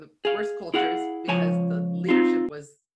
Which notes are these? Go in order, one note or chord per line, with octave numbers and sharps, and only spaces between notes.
G#4 F5
E4 G#4 F5 F#5
C#2 F3 C#5 G#5 A5
C4 D#4 F4